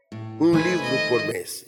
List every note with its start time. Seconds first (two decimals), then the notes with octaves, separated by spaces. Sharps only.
0.12 A2
0.53 D#3 F3 A3 D#4 B4 C5 G#5
0.83 D#5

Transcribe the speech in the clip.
un libro por mes.